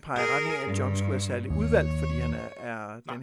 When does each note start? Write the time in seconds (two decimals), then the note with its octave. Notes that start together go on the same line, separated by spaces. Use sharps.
0.16 G#4 A#4
0.66 G2
1.50 D#2 C#5